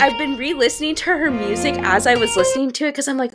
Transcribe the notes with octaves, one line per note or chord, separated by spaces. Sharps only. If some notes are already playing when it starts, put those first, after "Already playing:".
Already playing: A#4
F2 F3 A#3 F4
A#4
C5